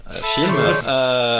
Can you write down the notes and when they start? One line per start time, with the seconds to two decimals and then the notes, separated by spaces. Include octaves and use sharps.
0.23 A4 E5 B5
0.49 G#4 C#5 C6 C#6
0.63 C#5 D5 F5